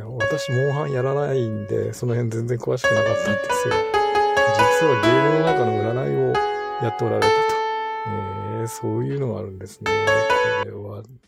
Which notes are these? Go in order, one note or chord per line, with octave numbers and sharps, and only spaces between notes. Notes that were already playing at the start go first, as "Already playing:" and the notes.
C#5
C#5
C#5
D5
C#5
B4
A4
G#4
G#4
C#5
B4
E4
F#4
G#4
A4
A4
C#5
B4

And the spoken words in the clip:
私、モンハンやらないんで、その辺全然詳しくなかったんですが、実はゲームの中の占いをやっておられたと。えー、そういうのがあるんですね。これは、